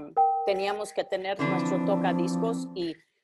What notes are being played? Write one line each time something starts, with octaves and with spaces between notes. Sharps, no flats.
A#4 G5
D3 E3 F3 C4 D4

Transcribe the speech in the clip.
teníamos que tener nuestro tocadiscos y,